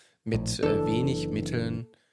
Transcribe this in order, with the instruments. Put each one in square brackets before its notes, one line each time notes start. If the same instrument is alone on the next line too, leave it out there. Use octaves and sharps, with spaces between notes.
[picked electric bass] A#1 A2
[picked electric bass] F#1 E3 D4 [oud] A4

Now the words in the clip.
mit äh, wenig Mitteln